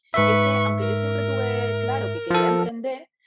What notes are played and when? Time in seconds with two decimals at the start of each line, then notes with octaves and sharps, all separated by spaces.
0.14 G#2 B4 E5 C#6
0.80 A#4
2.31 F3 A4